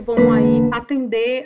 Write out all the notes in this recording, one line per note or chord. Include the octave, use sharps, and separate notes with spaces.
E2 G#2 D3 A#3 B4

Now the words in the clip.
vão aí atender